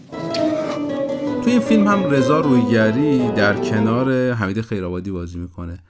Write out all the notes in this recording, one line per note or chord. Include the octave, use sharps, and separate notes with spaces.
D2 C#3 E3 E4 E5
E5
D#4 D#5
D4 D5
C#4 C#5
D4 D5
B3 B4
C#4 C#5
F2 C3 E3 A3 C4 D4 D5
C#4 C#5
C4 C5
B3 B4
A3 A4
E2 C#3 F#3 G#3 B3 G#4
G3 G4
A3 A4
A#3 A#4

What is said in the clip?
تو این فیلم هم رضا رویگری در کنار حمید خیرآبادی بازی می‌کنه.